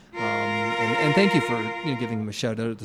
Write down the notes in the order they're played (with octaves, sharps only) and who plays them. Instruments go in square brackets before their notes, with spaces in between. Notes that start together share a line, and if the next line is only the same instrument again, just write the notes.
[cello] F4 A#4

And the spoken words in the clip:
um, and and thank you for you know giving him a shout out at the